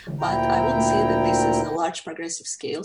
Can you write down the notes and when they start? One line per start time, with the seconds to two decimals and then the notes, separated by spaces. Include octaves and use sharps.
0.20 D2 A#2 E4 G5 A#5